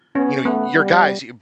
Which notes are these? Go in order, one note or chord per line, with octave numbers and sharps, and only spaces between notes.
B3 C#4
A3 B3
G3